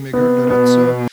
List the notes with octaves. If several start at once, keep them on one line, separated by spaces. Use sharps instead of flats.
C3 B3
B2 B3